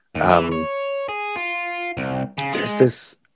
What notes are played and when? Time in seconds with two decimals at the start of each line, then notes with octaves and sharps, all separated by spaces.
0.15 D#2
0.30 E3
0.52 C#5
1.09 G#4
1.36 F4
1.97 C2
2.38 C#3
2.53 G#3